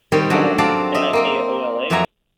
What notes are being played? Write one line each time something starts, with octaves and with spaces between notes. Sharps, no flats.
D#3 G3 C4 C#5
F#3 C#4 D4 A4
F#3 C4 D5 F5 A5
D#5 E5
A#3 C4 A#4
F2 F#3 D5 E5 G#5 A#5